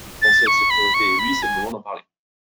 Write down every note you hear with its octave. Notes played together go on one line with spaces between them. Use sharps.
A6
C#6
B5
C#6
B5
G#5